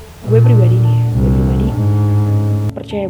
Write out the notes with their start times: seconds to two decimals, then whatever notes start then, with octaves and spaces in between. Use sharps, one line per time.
0.24 A#2
1.13 C2
1.73 G#2